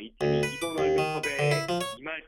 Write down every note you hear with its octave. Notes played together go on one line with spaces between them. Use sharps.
D2
B4
D6
D#2
D#3
B4
D3
E4
F3
C#5